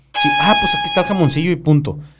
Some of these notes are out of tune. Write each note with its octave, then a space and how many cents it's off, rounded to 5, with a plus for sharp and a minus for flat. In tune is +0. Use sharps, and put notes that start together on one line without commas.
G#5 -10